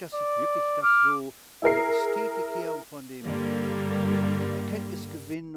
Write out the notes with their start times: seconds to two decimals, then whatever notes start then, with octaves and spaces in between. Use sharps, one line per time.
0.15 D5
0.83 D6 F6
1.62 E4 G#4 A#4 C7
3.23 G2 D3 G3 A#3